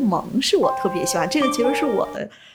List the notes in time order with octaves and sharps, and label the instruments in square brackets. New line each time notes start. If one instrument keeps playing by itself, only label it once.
[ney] C5 [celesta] G5 C6
[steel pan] D4 D6 [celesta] G7
[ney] A#4 [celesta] C#5 G#5